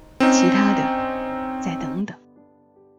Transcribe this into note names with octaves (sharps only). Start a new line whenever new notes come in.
C4 C#4 D#4